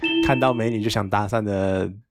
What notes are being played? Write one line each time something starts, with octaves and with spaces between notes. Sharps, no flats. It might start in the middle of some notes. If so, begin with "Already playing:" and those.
E4 E7 G7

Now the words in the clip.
看到美女就想搭讪的